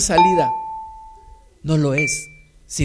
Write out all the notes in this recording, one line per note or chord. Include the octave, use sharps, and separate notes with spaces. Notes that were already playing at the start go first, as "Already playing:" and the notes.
A5
D7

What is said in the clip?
salida. No lo es si